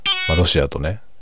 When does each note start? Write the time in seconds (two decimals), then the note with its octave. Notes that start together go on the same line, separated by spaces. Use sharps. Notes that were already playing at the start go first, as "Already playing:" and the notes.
0.06 G4
0.12 F#4